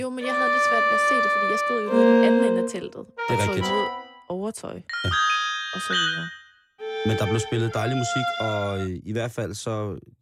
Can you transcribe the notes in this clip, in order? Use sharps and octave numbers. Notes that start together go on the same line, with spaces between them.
D5
A#3 C5
A#4
B3 C4 E4 B5
F6 A#6
D#6 G6 G#6
D#7
F#6 G6 A#6 F#7 G7
A4 G5
F5